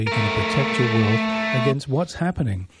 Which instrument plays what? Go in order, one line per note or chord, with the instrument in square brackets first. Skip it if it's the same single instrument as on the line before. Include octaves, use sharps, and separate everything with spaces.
[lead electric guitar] A3 A#4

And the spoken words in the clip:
You're going to protect your wealth against what's happening.